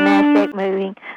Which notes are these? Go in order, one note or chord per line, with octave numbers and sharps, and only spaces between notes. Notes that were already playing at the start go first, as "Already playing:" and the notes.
Already playing: D4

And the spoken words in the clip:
Nasdaq moving